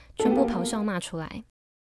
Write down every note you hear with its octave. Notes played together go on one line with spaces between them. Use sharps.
A4
B3
G4
A#3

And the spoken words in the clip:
全部咆哮骂出来。